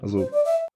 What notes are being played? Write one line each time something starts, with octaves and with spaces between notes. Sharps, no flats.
C5
D5
E5